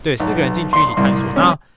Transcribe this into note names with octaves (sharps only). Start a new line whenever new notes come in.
B1
C6
C2
C#4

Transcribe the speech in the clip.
对，四个人进去一起探索。那